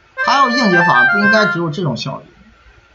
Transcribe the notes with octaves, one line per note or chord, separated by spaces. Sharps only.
C5
D5
D5
G5
A5
G5
F5
C5
F4